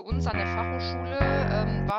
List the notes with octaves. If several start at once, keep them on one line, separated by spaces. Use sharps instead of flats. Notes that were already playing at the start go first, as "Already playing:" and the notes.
E2
F2
F#1 F#2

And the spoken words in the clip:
uns an der Fachhochschule ähm, war